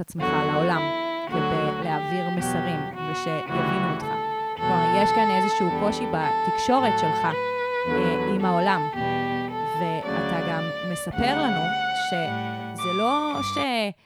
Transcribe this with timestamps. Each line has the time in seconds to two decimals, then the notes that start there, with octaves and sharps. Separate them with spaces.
0.19 E2 D3 F#3 F#4
0.74 E4
1.29 D2 D3 F#3 F#4
1.84 G4
2.38 E2 B2 F#3 G4
2.93 F#4
3.49 D2 C#3 E3 G3 F#4
4.02 A4
4.57 E2 B2 F#3 A4
5.67 E2 D3 G3
6.21 A4
6.76 A2 F#3 A4
7.31 B4
7.86 E2 D3 F#3
8.40 A4
8.95 E2 B2 G3 G4
9.50 A4
10.04 D2 C#3 F#3 D5
11.14 D2 C#3 G3 F#5
12.23 A2 G3
12.78 D6
13.33 G2 D6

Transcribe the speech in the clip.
עצמך לעולם, ובלהעביר מסרים, ושיבינו אותך. כלומר, יש כאן איזשהו קושי בתקשורת שלך אה, עם העולם. ואתה גם מספר לנו שזה לא שזה